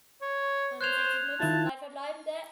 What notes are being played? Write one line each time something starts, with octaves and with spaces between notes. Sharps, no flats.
C#5
C5 F#6 G#6 F7
D#3 E4 F4 A5